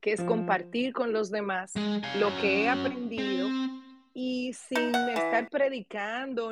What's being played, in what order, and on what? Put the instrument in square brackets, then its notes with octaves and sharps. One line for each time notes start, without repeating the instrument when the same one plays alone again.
[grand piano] F3
[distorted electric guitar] G#3 G#4
F5 G#5
F#3 C#4
C4
[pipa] D#4
F#5
E3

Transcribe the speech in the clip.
que es compartir con los demás lo que he aprendido y sin estar predicando